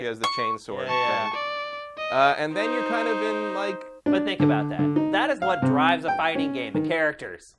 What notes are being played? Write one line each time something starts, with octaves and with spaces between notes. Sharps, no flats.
C#6
A5 C#6
D5
D#5
D#4 C5
D4
D3
D3
D#4
F5
C3
G5
C#4
D#3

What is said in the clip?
She has the chainsaw Yeah, yeah. thing. Uh, and then you're kind of in like But think about that. That is what drives a fighting game, the characters.